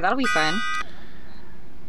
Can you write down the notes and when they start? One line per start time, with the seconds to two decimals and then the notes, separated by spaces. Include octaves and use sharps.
0.24 D#6 F#6 G6 B6 D7 D#7